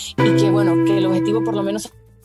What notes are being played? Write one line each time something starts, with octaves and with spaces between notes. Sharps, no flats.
C3 E4 B4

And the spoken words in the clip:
y que, bueno, que el objetivo por lo menos